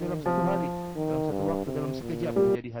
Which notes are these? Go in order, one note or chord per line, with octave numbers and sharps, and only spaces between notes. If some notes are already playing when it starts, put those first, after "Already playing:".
Already playing: D#3
C3 F3
D#3
G2
C3
A#2
G3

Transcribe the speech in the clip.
dalam satu hari, dalam satu waktu, dalam sekejap menjadi